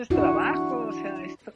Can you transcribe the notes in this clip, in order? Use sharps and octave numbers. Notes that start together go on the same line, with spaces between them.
D4 E4 F#4